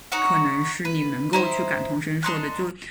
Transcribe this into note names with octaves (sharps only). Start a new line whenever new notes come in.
D#4 F#4 C#5 F#5
B4
D#4 E4 C5
D4 D#4 C6 F#6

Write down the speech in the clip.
可能是你能够去感同身受的。就